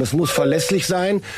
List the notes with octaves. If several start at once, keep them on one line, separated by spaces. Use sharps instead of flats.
D6
C#5
B4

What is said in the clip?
Es muss verlässlich sein.